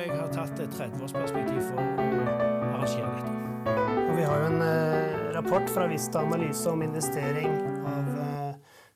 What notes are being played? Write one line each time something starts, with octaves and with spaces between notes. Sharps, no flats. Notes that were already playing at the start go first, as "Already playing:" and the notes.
Already playing: F#3
C#3 D5
C#3
A3
F#3
C#3
C#3 C#5
A4
A3 G4
E4
F#3 F#4
C#3 G4
A3 G4
F#4
B2
D5
A3 D5
B2
A3 D5
B2
A3
B2
A2 C#5
B4
B3 A4
G4
F#3
A2
A2 F#4
B3
F#3 G4
A2 A4
A3
F#4
B2 G4
A4
A3 G4
B2
A3 G4
B2 A4
A3
B2
C#3 G4
B3 A4
G3 G4
C#3
C#3
B3